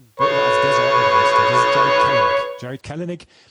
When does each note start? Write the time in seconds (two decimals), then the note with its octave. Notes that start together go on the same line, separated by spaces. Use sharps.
0.20 B4 C#5